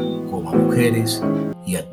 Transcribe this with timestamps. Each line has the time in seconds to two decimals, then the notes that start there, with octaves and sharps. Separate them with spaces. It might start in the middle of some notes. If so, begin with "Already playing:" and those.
Already playing: A2 E3 B3 F#4
0.53 A2 E3 B3 F#4
1.22 D#3 G#3 C#4 E4